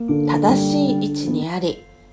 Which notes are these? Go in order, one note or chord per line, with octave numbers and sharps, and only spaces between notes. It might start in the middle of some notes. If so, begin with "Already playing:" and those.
Already playing: A#3
D3
G3
D3
B3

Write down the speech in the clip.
正しい位置にあり、